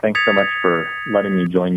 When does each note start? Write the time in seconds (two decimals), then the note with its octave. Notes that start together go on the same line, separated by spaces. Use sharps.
0.15 D#6 G#6 A6 B6 C#7 F7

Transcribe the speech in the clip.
thanks so much for letting me join